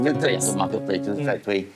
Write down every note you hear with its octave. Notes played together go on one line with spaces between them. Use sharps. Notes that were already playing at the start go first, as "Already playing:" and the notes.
Already playing: C#4 F#4
C#3
C#4
C#3